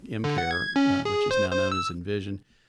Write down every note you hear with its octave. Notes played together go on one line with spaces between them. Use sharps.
D3
F#5
G#6
C#4
G#4
C5
C5
E6